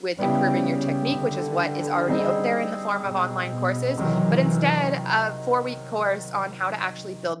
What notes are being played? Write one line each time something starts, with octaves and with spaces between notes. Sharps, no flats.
C#3 G3 B3 E4 G4
D3
G3 C4 D#4 G#4
B2
B2
C3 D#3 E3 F#3